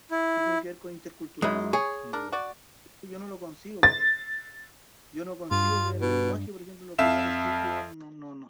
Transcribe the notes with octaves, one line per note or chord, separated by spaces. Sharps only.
E4
F#2 G#3 D#4 E4
G#4 C#5
D4 A#4
F#4 D5
A6
G2 F4
B2
F2 E5 F5 E7